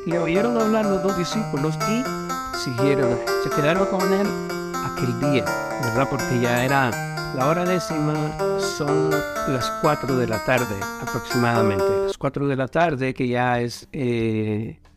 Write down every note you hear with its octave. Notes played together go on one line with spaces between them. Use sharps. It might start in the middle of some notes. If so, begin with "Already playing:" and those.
Already playing: G4
A#2
D3
C4
D3
C4
D#3
D#3
A3 A4
F3
C4
F4
G3
A#2
F4 G4
A3
A#2
D#4 G4
F3
F3
C4
F3
D3
A2 A#4
A2
A#4
A2
F3 C5
A#3
A5
D#4
D#3 G5
F4
A3
A3
D#3
D#3
G3
F4
C3
D4 F5
A3
A3
D#4
F3
D#4
A#3 A5
A#3
A#3
F4 G5
G3
G3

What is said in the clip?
Le oyeron hablar los dos discípulos y siguieron, se quedaron con él aquel día, ¿verdad? Porque ya era la hora décima, son las cuatro de la tarde aproximadamente. Las cuatro de la tarde, que ya es, eh,